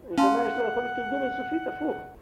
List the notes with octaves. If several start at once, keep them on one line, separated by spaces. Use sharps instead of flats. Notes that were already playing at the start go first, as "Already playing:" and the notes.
C#4 F5 F#5 A5 C6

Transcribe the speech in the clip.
נשמה יש לה יכולת תרגום אינסופית, הפוך.